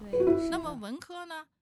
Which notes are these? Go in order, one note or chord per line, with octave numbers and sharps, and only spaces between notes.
B4
F#4
E4